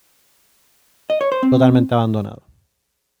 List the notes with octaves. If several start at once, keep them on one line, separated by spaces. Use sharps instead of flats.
D#5
C#5
C5
C4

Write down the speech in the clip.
Totalmente abandonado.